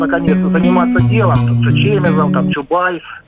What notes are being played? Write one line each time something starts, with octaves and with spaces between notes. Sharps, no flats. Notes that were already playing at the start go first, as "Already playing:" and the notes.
Already playing: C#4
F#3
B3
A#2
A#2
D3
F#3